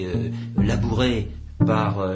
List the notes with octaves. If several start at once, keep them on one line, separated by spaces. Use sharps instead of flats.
A#2
G1 F2 B2 G3
D1
A2 C3 F3 D4